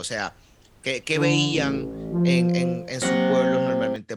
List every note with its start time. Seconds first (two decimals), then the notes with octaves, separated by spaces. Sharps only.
1.15 D3
1.51 A1
2.12 F3
3.02 C3 F#3 A#3 F#5